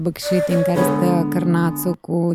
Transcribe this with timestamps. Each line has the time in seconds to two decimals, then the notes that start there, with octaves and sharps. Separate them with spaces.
0.23 D5
0.49 C#5
0.74 D3 G#3 B3 C#5
0.88 A4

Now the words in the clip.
băcșite în care stă cărnațul cu